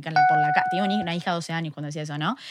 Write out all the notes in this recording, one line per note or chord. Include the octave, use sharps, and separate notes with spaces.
F#5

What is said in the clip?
can- la- por la calle. Hij- una hija de 12 años cuando decía eso, ¿no?